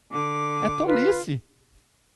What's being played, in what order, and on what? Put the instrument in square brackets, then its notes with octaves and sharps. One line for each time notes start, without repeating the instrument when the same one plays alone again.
[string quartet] D3 [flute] D6
[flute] F4 [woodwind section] B4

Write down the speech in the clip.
É tolice.